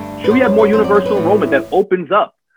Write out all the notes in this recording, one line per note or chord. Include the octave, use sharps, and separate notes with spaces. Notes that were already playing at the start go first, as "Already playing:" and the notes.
Already playing: G2 D3 A3 D4
B4
F#2 F#3 C4 C5
B4
B4
F#2 F#3 C4 C5
D5
C5
B4
A2 E3 G3